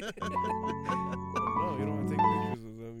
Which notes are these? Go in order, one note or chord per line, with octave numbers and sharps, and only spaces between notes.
F#2 C#6
B5
A3
A5
B5
C#3
F#3 C#6
F#2
A3 D6
C#6
G#2 B5
G#2
F#3
A5
A3 B5